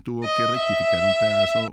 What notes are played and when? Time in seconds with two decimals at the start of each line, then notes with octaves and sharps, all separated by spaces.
0.24 D#5
0.56 E5